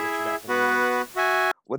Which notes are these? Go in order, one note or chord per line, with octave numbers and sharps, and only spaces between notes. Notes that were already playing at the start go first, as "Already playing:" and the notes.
Already playing: E4 G#4 E5
B3 F#4 B4
F#4 E5 G#5